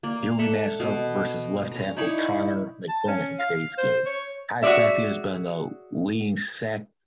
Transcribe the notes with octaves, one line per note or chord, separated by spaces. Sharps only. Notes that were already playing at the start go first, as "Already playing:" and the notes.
A#3 D5
F5
A4 E5 F#5
B2
C#4 A#5
D#4 E4 C#5 D5
A5
C#4
F5
C5
C#5
F#4 G#4 C#5 D5 E5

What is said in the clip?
He'll be matched up versus left tackle Conor McDermott in today's game. Highsmith has been the leading sack